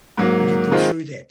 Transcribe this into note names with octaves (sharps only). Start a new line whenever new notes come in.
G#2 F#3 A#3
D#3 G#3 C4 F4